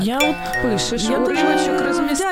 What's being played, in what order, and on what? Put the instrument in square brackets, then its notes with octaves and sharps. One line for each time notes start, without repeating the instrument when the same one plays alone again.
[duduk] F3 [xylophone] C5 D7 [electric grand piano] F#5 E7
[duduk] B2 [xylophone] A#6
[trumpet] D4 [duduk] F4
[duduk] F3 [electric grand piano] D4 D#4 [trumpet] G5
[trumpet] F5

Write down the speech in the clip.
Я от Пишеш, я уривочок дуже розмістила.